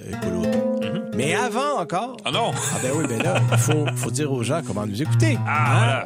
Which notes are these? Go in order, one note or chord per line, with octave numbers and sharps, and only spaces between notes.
A#3
A3
C4
B3
A#3
G#3
A3
G#3
D#3
C#3
D3
D3
C#3
C3
B2
A#2
B2
A#2
A2
B2
A#2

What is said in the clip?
Coloto. Mm Mais avant encore. Ah non! ah ben oui, ben là, il faut, faut dire aux gens comment nous écouter. Ah, hein?